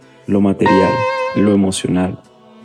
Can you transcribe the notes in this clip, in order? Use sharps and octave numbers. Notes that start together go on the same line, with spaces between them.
C5 A#5